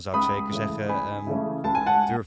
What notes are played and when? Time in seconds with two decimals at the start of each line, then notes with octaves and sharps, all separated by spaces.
0.14 C#2 B5 D#6
0.52 C#3 E3 A3 C#4
0.89 C#2 G#5 B5
1.27 C#3 E3 A3 C#4
1.64 C#2 A5
1.75 G#5
1.86 F#5 A5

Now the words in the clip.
zou ik zeker zeggen, durf